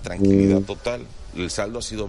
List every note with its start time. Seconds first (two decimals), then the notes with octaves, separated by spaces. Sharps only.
0.20 G2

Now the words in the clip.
tranquilidad total. El saldo ha sido